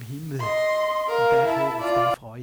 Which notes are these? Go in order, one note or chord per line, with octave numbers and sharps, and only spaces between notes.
D#5 C6
A#4 F5
E4 A5
F4 D5